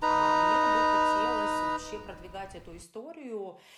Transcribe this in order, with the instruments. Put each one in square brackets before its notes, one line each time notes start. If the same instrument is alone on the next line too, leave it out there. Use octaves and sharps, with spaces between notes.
[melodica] D#4 B4 A#5